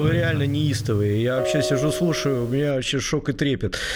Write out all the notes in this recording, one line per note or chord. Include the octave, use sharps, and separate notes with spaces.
D#2 G#2 B2 D3
F#4 C#5 D#5